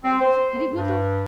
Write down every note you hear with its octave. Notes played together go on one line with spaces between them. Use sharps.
C4
C5
G2